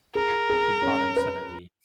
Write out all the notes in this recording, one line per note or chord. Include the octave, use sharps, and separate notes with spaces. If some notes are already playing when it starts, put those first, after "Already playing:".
G#4 A#4
G#4
C#4
B4